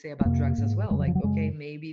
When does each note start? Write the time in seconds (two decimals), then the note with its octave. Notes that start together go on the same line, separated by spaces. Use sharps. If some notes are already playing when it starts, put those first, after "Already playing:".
0.21 G#3
0.25 F2 C3 A#3
0.58 G#2
0.91 F2 C#3 G#3
0.99 F#3
1.07 F3
1.15 F#3
1.23 F#2 C#3 G#3